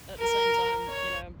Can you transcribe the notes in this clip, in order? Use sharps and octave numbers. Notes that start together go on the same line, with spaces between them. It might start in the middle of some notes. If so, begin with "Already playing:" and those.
A#4
C#5